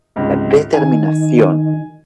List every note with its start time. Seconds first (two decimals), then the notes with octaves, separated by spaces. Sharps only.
0.16 C#2 G#2 C3
0.74 D#3 G#5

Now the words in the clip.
la determinación,